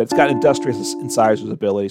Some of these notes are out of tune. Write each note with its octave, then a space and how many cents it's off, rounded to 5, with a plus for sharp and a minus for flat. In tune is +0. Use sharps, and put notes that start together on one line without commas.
D4 +0 F4 -5 A5 -5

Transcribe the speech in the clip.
It's got industrious incisors ability.